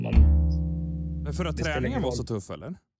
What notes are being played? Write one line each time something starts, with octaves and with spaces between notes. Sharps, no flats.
D2 E3